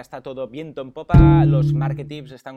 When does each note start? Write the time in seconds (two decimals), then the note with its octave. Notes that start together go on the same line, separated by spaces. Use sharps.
1.14 D3 E4